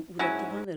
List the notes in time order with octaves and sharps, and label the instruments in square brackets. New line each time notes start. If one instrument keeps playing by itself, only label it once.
[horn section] G#2 [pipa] F#3 C#4 E4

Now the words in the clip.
uratowane